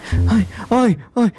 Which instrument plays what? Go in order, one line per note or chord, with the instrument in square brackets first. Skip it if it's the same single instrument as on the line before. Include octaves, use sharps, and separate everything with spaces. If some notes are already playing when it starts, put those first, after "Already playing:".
[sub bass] E2
F2